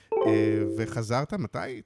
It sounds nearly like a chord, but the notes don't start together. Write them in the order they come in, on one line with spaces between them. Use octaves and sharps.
A4 G4 C5 E4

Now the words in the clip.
אה, וחזרת מתי?